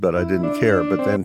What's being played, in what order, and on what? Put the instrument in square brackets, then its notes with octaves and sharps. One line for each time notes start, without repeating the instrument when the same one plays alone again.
[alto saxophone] E4
D4
D4
C4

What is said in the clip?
but I didn't care. But then